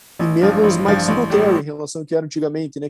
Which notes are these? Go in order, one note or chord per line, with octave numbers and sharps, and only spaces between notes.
A1
G2 F3
A1
G2 F3
A1
A2 G3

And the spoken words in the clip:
e menos Mike Singletary em relação ao que era antigamente, né?